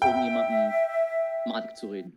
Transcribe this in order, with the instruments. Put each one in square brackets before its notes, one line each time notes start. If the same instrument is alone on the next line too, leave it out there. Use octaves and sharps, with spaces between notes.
[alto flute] E5 [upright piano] G5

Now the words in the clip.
irgendjemandem madig zu reden.